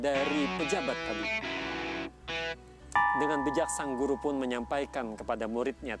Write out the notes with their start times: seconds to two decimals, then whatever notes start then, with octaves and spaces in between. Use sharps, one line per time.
0.15 F#2 C#4
0.61 E3
1.23 A3
1.42 F#2 E3
2.29 E3
2.96 G#5 A#5 B5 D6 A6